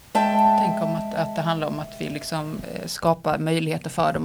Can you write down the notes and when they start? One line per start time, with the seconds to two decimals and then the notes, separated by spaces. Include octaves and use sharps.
0.15 G#3 E5 G5 A5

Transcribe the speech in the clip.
Tänk om att, att det handlar om att vi liksom eh, skapar möjligheter för dem